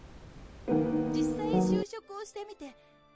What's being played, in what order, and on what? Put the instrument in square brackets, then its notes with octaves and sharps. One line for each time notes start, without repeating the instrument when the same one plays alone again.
[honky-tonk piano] D#3 A#3 B3
[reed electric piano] F#3